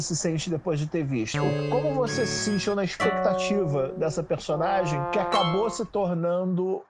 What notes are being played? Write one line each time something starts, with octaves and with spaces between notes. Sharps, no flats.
D3 G#4 C5 C#5
A2 F#3 G#6
F#3 F#4 D5 E5
F3
C6 C#6 E6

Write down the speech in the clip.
se sente depois de ter visto? Como você se sentiu na expectativa dessa personagem que acabou se tornando